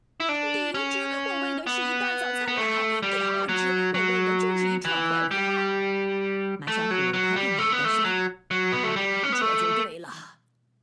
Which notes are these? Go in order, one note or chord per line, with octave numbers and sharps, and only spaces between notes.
E4
D4
C#4
B3
B3
A3
G3
F#3
F#3
E3
G3
A3
F#3
F#3
G3
A3
B3
A3
F#3
F#3
B3
A3
G3
C#4
B3
A3